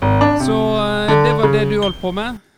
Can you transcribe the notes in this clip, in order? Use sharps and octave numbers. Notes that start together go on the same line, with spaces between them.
G#1
D4
C3
D3
C#3
G7